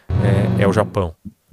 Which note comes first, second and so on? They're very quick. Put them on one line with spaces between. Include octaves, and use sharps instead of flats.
F#2 A#2 F#3 F3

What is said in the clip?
é, é o Japão.